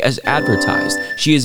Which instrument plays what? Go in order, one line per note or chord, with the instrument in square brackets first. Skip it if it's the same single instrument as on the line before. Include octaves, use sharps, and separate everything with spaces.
[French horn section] G2 C4 [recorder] A6